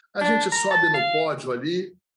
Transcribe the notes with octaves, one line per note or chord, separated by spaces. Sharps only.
D4
A#5
A5
F5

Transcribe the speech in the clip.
A gente sobe no pódio ali,